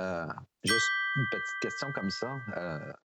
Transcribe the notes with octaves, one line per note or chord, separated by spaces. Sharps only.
D6 G6 B6 G7